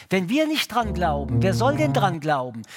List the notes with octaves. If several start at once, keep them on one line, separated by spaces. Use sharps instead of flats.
D2
A#2
C#3